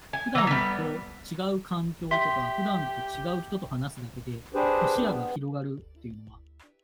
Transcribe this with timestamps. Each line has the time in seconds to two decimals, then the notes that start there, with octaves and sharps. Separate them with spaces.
0.13 G#5
0.35 E3 A#5
0.47 G3 B3
2.11 G4 E5 C6 B6
4.54 D4 G4 G#4 B4 C5
5.03 B3